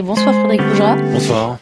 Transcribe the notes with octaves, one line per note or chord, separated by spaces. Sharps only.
G#3 C5
D3 G3 A3 B3 C#4 G4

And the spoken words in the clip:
Bonsoir, Frédéric Fougera. Bonsoir.